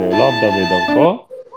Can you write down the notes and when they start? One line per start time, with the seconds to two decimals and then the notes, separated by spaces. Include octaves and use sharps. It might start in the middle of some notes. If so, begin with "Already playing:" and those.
Already playing: E4 G#4
0.13 E4 A5
0.50 A5
0.88 D4